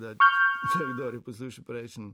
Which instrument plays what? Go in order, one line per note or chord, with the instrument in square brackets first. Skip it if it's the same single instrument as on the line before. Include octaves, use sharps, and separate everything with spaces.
[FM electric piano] C#6 F6 G6